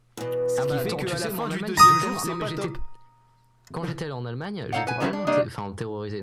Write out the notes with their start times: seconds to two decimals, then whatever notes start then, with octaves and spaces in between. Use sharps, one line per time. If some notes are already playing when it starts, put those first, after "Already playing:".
0.17 E2 B2
1.77 A#5 D#6
4.72 D#4 A4 C#5 F5 F#5
4.87 B4 G#5
5.00 D#3 F3 F#3 C#4 D#4 E4
5.13 D4
5.27 D#3 G3 A#3 D4 D#5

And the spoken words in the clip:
Ce Ah qui bah fait attends, qu'à tu la sais, fin du deuxième jour, c'est pas top. Quand j'étais allé en Allemagne, j'étais Ouais. tellement, enfin terrorisé.